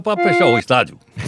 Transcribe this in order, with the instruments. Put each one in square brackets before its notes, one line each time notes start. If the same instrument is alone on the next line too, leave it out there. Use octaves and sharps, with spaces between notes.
[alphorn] F4 [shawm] F5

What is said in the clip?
para fechar o estádio.